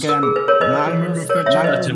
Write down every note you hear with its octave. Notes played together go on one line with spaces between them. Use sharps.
A#4
G#4
B4
A#4 C#5
B4 D#5
A#4 C#5
C#5 E5
B4 D#5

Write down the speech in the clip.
Quedan Magnus, Magnus. Magnus, Tachan.